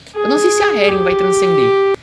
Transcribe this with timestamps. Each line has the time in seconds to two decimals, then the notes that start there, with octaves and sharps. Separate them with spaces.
0.16 G#4
0.88 G4